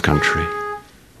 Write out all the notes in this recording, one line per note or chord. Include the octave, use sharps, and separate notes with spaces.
G#4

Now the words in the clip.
country.